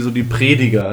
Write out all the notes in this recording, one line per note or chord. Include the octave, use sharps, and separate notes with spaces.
A#2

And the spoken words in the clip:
so die Prediger